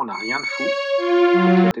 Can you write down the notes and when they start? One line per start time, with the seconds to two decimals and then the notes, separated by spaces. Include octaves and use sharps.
0.10 C#7
0.47 C#5
0.97 F4
1.33 F#3